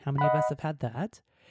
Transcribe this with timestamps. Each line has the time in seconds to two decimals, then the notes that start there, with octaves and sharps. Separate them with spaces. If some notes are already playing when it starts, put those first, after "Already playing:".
0.18 B5
0.21 F#5
0.24 D#5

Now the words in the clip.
How many of us have had that?